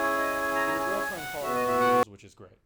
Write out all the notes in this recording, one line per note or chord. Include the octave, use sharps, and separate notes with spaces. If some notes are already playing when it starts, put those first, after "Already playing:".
Already playing: C#4 E4 G#4
D#5
G#5
A#5
A#5
G#5
G#5
F#5
B3 F#4 E5
D#5
E5
F#5